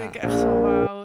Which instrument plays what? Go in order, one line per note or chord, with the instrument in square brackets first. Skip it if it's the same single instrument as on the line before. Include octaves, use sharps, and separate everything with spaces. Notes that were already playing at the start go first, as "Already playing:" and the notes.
[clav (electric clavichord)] A#1